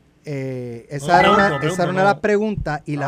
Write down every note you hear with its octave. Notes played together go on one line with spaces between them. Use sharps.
G#5
B6
D#6
E6
A6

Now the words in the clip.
Eh, esa, No, era pregunto, una, pregunto, esa era una de las preguntas y la